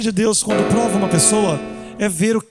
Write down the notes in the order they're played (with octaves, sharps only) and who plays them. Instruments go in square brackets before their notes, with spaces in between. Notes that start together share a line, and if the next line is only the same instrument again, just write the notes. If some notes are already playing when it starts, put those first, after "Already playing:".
[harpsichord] B1 C3 [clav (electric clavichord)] G#2 [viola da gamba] A3 F#4